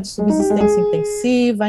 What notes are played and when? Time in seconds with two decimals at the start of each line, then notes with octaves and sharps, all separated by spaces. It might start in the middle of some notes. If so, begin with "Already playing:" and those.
0.19 G#3
0.29 D#4
0.40 G4
0.50 G#3
0.60 G#4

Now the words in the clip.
de subsistência intensiva,